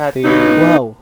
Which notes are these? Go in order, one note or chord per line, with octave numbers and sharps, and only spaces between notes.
G2 F#3 B3 D#4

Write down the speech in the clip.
hati. Wow,